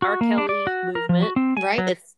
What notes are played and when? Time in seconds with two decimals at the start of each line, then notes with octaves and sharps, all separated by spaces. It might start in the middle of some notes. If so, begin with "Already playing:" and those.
0.02 F#4
0.21 A#3
0.38 D4
0.49 D5
0.67 F#4
0.95 A#4
1.09 F3
1.22 F#4
1.36 C4
1.57 G#5
1.78 F#3